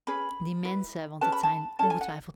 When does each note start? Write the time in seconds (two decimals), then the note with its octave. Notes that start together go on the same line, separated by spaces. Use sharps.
0.07 C#4 G#4 B4 B5
0.65 E4 B4
1.21 C#4 G#4 B4 A5
1.32 B5
1.43 A5
1.79 C#4 E4 A4 A5
1.90 G#5
2.01 F#5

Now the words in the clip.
die mensen, want het zijn ongetwijfeld